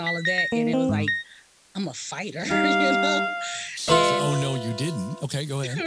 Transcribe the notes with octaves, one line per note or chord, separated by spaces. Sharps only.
B6
A#6
A#6
A#3
C4
G#2
A#6
G3 D#4 G4 F5
F4 B4 E5